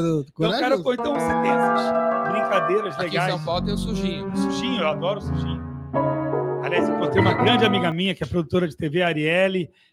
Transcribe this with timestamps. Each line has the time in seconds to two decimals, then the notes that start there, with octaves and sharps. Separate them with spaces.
0.98 A#3
1.15 E3
1.29 G#5
1.49 F5
1.63 G4
1.75 E5
1.95 E5
2.11 C#5
2.25 G4
2.43 D5
2.55 D5
3.10 D#3
3.51 F#1
3.93 G3
4.31 G3 C#4
4.86 D3
5.23 E2 C#3
5.93 C#3 D#4 C#5 B5
6.32 F#4 G#4 A#4 B4
6.75 A3 D4 E4 F4 G4 A4
7.17 A#1 A2 E4 A#5 B6
7.38 A#2 B3 B4 F#5 D#6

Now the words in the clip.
do- Então, Corajoso. cara, pô, então você tem essas brincadeiras Aqui em legais. São Paulo tem o sujinho. O sujinho, eu adoro o sujinho. Aliás, encontrei uma grande amiga minha, que é produtora de TV, a Arielle,